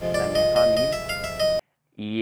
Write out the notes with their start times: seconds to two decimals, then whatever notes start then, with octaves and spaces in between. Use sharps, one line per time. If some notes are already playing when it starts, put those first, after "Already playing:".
Already playing: F2 C3 F3 G#3
0.14 D5
0.35 D#5
0.56 D#5
0.77 D#5
0.93 E5
1.09 F5
1.24 E5
1.40 D#5